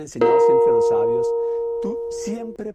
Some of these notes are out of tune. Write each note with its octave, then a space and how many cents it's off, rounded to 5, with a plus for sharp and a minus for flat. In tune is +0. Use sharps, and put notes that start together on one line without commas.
F4 +30 A#4 +0